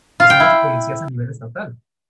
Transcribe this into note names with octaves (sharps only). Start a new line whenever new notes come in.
F4
G5
E4